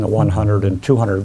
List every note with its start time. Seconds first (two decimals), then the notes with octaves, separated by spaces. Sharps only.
0.18 D3
0.27 F2
0.36 E2
0.45 G#2